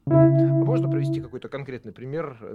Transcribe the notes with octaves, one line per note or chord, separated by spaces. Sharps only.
C#3 E4